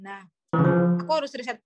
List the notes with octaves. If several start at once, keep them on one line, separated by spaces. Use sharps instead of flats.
E3
C#3
F3